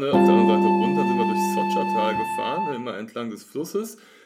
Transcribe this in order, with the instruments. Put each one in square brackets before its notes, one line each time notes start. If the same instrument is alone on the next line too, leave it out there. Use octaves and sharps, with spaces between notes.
[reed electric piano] G3 C4 F4 [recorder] A5